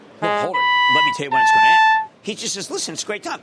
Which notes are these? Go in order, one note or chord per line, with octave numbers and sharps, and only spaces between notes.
G#3
B5
A5